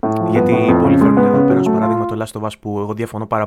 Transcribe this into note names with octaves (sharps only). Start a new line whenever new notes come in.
A2
F3
B3
A2
F2
C#3
G#3
B3
C#3
F#3
A3
F4